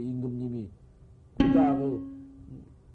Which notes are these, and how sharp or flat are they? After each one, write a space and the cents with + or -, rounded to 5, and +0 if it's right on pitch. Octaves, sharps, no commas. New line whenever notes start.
C#4 -30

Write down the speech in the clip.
임금님이 그다 그, 음,